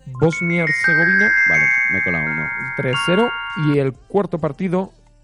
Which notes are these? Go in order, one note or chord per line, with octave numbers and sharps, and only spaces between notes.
C6 F6
C#7
C7
A#6
G#5 D#6 G6
G#6
C7
C7
G#5 C#6 G6 C#7
A#5 F6
A#5 C#6 F6 F7